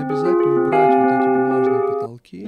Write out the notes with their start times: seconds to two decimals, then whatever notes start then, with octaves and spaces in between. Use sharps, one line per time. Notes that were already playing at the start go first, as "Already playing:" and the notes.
Already playing: C4
0.10 G#4
0.25 F4
0.40 G#4
0.56 C4
0.72 G4 F5 G#5
0.89 C4
1.04 C4
1.20 G4
1.35 C4
1.51 G4
1.66 G#4
1.83 G#4